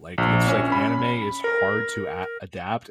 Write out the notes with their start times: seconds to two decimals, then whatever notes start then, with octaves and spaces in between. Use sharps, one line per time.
0.18 A#1
0.47 C#4
0.72 B5
1.44 A#4